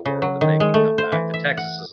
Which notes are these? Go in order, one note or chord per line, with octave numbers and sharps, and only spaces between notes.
C#3
F#3
D#3
G#3
A3
C5
E3
E5
F#5